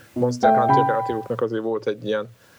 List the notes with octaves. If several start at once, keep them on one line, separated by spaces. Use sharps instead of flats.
B2
A3 E5 G5
C#3 G5 B5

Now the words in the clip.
Monster Hunter kreatívoknak azért volt egy ilyen